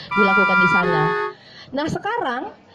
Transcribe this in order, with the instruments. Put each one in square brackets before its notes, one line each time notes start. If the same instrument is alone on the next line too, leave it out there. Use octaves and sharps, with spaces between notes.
[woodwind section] B5 D6 F6
F#4 G#4 A5